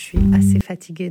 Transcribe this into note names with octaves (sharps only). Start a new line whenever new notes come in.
G2